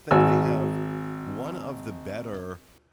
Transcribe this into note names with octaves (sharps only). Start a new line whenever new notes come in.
G#1 F#4 G#5 E6